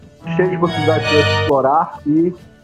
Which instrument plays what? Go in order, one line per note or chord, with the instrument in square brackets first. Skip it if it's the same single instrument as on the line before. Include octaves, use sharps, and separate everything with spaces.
[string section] E3
A2 A#4 F#5 G#6
G1 A#4 D5 D#5 A#5 F#6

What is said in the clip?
cheio de possibilidades para explorar e